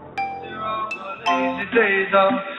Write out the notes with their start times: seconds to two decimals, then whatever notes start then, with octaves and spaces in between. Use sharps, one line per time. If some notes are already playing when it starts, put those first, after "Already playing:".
0.18 G5
0.91 E7
1.26 C4 F5 A5 C6